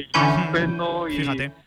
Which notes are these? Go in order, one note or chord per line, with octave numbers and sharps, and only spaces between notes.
D3 E3 C#4 B4 G6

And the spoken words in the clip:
es estupendo y, Hmm. Fíjate.